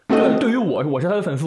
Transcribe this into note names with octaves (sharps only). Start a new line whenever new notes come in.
A3 C4 F#4 A4 D#5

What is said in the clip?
对，对于我，我是他的粉丝。